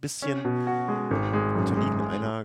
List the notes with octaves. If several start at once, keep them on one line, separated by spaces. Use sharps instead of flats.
C#4
B2
F#4
G#3
G#1
G#3
F#2
G#3
G#3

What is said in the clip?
bisschen unterliegen einer